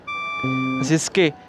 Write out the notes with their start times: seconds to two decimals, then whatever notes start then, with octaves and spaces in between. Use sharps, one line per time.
0.08 D6
0.44 C3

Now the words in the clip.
Así es que,